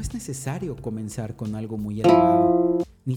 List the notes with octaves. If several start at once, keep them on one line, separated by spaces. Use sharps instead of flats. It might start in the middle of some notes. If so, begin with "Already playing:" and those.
F3 E4